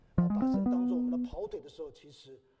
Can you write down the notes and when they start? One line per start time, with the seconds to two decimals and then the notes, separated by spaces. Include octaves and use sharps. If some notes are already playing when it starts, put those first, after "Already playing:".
0.18 F3
0.30 G#3
0.42 C4
0.54 G3
0.66 B3